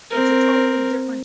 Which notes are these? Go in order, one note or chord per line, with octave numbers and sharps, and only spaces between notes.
C4 A#4